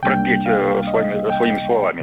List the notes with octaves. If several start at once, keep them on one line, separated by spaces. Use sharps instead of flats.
C2 C3 G3 A#3 D4 G5
F5
D#5
G5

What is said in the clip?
пропеть э, своими, своими словами.